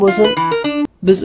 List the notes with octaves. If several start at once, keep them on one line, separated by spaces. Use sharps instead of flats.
F4
B4
E3
A#4
D4